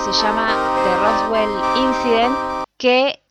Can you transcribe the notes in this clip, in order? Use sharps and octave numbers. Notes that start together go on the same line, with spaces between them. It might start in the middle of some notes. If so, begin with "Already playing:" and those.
Already playing: C4 D#4 G4
A4
C4 D#4 G4 A#4
C5
D5
C4 D#4 G4 C6
D6
D6
C4 D#4 G4 D6
D6